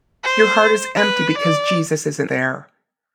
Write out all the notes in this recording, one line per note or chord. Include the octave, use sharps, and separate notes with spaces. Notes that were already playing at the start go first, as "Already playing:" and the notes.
C5
B4
D5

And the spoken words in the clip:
Your heart is empty because Jesus isn't there.